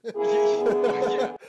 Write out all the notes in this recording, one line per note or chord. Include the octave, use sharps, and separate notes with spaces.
C3 A#3 E4 G#4
E2 D3 B3 G#4